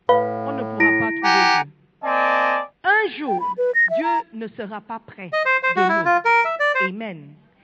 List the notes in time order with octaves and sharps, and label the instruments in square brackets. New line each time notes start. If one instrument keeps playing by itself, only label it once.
[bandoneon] A2 [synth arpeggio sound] B4 [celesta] F5
[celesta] E4 A#6 D7
[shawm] G4 [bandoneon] F#5 G#5 A#5
[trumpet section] A#3 C4 D5 D#5 G#5 A5
[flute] G5
B5
B4
A#6
E5
A#5
[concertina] D#5
C5
C5
F#4
E4
F4
A#4
E5
D5
C5